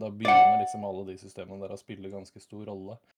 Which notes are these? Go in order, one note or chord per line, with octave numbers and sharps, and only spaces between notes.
D5 F#5